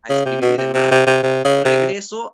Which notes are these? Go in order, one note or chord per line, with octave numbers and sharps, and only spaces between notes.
C#3
C3
B2
C3
C3
C3
C3
C3
C#3
C3